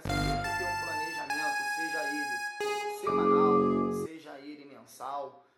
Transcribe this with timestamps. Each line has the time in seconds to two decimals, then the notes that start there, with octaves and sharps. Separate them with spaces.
0.05 G1 F5
0.44 A5
1.30 G#5
2.61 G#4
3.07 F#1 G#4 D6